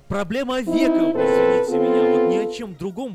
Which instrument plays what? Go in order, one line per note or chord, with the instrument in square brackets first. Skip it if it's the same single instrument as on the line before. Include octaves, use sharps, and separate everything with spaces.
[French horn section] C4 D#4 E4
E2 A#2 C4 A4 B4
B3 C4 F4 A4